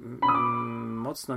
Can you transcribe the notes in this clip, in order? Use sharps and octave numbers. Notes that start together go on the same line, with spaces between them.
B5
D#6
D6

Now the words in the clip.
m, mocno